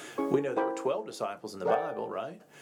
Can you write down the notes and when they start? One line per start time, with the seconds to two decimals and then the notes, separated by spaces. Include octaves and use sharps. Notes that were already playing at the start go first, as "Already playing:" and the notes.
0.18 C#4 E4 G#4 C#5 C#6
0.56 E4 A#4 C5 G5 B5 D6
1.65 A4 A#4 C5 D5 F#5 G5